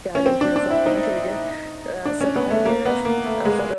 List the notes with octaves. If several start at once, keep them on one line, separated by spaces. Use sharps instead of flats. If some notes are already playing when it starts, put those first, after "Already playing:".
C#4
C4
D4
D4
E4
D#4
D4
C#4
B3
A3
A#3
B3
A#3
A3
G#3